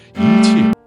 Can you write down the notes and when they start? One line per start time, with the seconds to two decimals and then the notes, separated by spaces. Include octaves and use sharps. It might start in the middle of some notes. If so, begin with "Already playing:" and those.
0.17 G3 A3